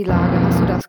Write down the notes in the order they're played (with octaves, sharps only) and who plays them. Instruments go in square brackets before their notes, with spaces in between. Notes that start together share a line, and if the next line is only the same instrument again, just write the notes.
[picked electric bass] B1 F2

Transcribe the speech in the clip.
die Lage? Hast du das